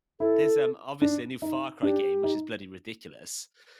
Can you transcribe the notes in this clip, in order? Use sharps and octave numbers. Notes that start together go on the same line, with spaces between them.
E4 A4
D4
D#4
D4 G4
D#4